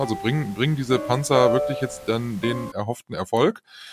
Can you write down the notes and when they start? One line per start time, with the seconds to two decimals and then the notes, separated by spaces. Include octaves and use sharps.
0.03 G4
0.90 D4 D#4 C#5
1.31 A4 C5 D5 F#5
2.43 C#4 C5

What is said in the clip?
Also bringen bringen diese Panzer wirklich jetzt dann den erhofften Erfolg?